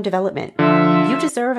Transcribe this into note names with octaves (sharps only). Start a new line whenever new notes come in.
D3 F3 F4 E5